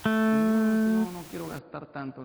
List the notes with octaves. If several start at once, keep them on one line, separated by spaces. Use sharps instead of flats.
A3